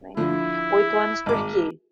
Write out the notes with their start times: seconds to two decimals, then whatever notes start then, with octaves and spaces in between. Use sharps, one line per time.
0.17 D3 F3 E4
1.26 G#1 D6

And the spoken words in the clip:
né. Oito anos por quê?